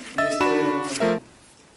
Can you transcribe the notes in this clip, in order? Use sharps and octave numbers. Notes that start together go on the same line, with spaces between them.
D#5 E5 E6 A6
D4 F#4 B5 E7
F3 A3 A#4 E5